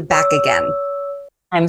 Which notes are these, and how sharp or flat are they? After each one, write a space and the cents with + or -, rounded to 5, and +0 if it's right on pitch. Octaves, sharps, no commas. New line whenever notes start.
C#5 +30 E6 +0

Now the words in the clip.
back again. I'm